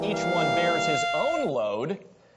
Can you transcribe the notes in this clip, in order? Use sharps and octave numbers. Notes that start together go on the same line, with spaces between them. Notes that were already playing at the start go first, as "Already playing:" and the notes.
Already playing: E3 G3 A#3
F5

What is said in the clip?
each one bears his own load,